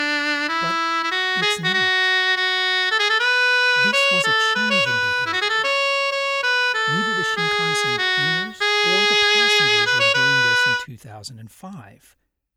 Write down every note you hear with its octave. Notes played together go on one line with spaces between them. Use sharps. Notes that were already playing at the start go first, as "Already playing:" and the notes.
Already playing: D4
E4
E4
F#4
G#4
F#4
F#4
F#4
A4
G#4
A4
B4
C#5
A4
B4
C#5
B4
E4
F#4
G#4
A4
C#5
C#5
B4
A4
G#4
F#4
G#4
B4
C#5
B4